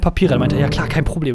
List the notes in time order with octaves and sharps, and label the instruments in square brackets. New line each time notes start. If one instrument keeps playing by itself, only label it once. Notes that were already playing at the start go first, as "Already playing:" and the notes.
[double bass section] D2 G2 A#2 D3 D#3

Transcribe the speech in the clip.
Papiere. Dann meint er, ja klar, kein Problem.